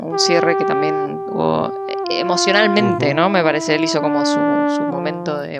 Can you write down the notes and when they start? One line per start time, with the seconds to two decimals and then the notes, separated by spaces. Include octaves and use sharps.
0.13 G4
1.08 G4
2.04 F4
3.00 E4
3.96 D4
4.91 F3